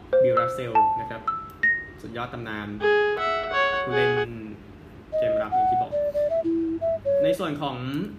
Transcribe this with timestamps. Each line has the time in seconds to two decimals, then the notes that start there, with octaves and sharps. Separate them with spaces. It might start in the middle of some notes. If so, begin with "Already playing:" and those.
0.13 C5
0.37 E6
0.75 A5
1.28 E6
1.63 A#6
2.81 G#4
3.17 E5 F#5
3.49 C#5 F#5
3.91 G#4 F#5
5.13 D#5
5.52 F#5
5.92 D5
6.14 D5
6.30 E5
6.44 E4
6.81 E5
7.05 C#5